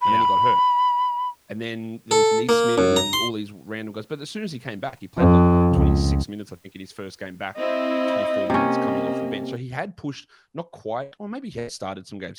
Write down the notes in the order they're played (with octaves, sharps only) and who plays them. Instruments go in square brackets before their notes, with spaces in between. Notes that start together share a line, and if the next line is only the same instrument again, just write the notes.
[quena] B5
[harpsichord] A4
A#3
F#2
A#5
C6
[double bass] F2
C#2
[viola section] C4 E4 [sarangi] D#5
[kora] C3 C#4 [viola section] A#3 [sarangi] D#5